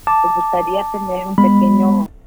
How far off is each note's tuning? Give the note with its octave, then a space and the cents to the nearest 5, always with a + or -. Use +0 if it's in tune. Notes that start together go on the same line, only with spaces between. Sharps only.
A5 +0 D6 +0
G#3 -40 B3 +0 B5 +0